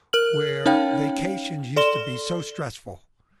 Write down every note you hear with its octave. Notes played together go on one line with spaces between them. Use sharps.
A#4 F6 F#7
C#4 D#4 C#5 F5 G5
A4 D5 C6 E7 G7